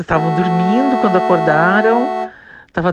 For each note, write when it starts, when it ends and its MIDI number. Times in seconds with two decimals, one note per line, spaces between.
0.13 2.23 57
0.13 2.23 66
0.13 2.23 76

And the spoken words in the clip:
estavam dormindo quando acordaram, estava